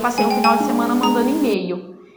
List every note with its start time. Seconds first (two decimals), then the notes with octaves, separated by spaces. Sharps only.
0.18 G#3 G#5
0.31 G5
0.44 G#5
0.60 D4
1.03 G#3 A#5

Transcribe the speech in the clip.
passei um final de semana mandando e-mail.